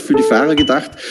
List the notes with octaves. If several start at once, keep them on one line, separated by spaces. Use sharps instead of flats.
A4
F#7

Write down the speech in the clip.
für die Fahrer gedacht,